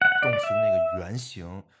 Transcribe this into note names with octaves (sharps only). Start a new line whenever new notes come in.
F#5
F#5
D5
D5
E5